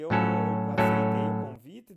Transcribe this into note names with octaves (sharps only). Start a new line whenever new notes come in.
A2 F#3 C#4 A4
A2 F#3 C#4 A4